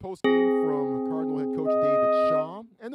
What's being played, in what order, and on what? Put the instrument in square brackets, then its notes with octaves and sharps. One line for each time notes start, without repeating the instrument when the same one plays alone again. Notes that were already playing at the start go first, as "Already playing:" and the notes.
[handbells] C4 G#4
[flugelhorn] D#5